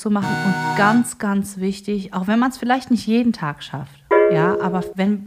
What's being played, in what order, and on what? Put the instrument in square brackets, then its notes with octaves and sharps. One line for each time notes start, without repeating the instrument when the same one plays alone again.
[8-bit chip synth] B2 D#3 F#5 [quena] A#5
[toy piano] F4 G4 G#4 B4 C#5 D#5